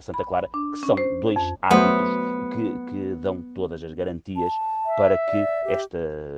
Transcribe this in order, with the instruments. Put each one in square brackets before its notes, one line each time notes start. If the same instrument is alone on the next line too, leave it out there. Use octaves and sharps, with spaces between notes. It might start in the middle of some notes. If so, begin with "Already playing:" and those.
[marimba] B5
D4
C#4
C5
F2
[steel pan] F#3 A3 C5 [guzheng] B3
[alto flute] A5
[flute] E5
[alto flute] D5
G4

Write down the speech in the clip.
Santa Clara, que são dois árbitros que, que dão todas as garantias para que esta